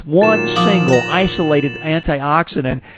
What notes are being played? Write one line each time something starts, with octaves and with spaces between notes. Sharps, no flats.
A#2 D#3 F#3 A6 E7
F3 D6 D#6 F#7
B4 A#5